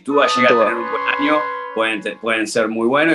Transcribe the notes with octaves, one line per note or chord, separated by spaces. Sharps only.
B4 A5 D#6
C#4 B4 C#5 B5 C6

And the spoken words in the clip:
Tua llega a tener un buen año, pueden, pueden ser muy buenos.